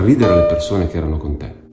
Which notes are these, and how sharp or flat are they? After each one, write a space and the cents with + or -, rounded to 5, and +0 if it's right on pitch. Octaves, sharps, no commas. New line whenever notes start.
D5 +40